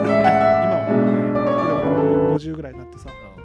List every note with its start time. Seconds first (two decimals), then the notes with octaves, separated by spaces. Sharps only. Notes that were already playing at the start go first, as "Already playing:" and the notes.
Already playing: A1 A2 G#3 D5
0.09 E5
0.24 F#5
0.41 E5
0.87 B1 B2 G#3 D4
1.35 D5
1.47 C#5
1.58 D5
1.71 D5
1.82 G#1 F#2 D3 B4
1.98 A4
2.14 B4